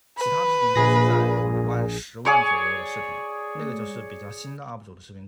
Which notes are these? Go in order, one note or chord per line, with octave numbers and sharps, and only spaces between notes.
B4
A#1 A#2 G#4 A#6
G#4 C#5 D5